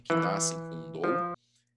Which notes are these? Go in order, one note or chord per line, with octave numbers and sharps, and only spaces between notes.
E3
F3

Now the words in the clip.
Que nascem com um dom,